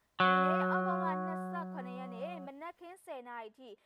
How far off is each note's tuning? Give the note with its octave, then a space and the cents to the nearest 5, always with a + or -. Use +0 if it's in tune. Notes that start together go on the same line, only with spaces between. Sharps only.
F#3 -5